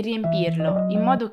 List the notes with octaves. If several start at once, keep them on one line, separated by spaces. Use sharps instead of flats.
E3 E5
E3
D#5
D5
F#3 D#5
D#5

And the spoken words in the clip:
riempirlo in modo